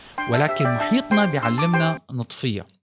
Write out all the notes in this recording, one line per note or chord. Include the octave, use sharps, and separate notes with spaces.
D4 G5 C6
E5 A5
G4 C5 E5
E5
D5 G5
D4 E5 A5
G4 C5 G5 C6
D4 C6 E6
A5 D6
G4 C5 G5 C6